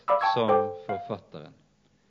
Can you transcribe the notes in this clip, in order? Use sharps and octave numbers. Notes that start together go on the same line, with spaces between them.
D5 F5 B5 D6 E6
G5 A5 C#6 E6 G#6
A4 C5 G5 D6
F5